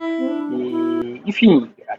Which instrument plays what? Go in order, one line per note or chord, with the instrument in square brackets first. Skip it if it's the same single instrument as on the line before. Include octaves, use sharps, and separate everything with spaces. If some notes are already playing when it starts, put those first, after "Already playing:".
Already playing: [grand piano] E4
[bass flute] C4
D4
E4